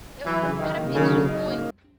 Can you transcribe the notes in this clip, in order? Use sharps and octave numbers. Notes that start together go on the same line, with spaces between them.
E3 F#3
C#3
D#3 D#4
A#3
C#3 F#3
C#3
D#4
A#3